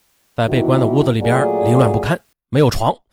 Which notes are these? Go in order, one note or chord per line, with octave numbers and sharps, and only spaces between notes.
D#3 E3 B3 E4 F#4
A#2 F#3 A3 G#4 D5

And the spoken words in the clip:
在被关的屋子里边，凌乱不堪，没有床，